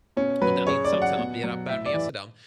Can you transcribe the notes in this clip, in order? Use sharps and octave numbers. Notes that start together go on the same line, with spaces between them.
B2 C#4
F#3 B4
C#3 C#5
D5
F#3
F#5
B2
F#3
A2 E5
D5
E3